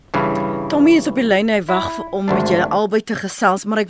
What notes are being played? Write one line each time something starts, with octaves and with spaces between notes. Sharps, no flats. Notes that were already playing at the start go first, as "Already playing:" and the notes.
G2 C#3 E3
E4
G#1 D2 D4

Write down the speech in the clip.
Tommy is op die lyn hy wag om met julle albei te gesels, maar ek